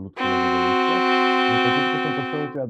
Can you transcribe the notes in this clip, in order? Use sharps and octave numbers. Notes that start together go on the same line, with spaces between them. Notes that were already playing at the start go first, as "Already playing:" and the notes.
C4 F#4